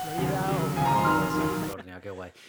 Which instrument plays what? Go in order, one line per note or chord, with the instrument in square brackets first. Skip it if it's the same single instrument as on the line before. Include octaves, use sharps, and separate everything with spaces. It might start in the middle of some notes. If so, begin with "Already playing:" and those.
Already playing: [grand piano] F#5
D#2 C#3 F3
D#2 C#3 F#3
C#2 C#3 F3 G#5
A#5
C6
F2 D#3 F#3 F6
D#2 D#3 F#3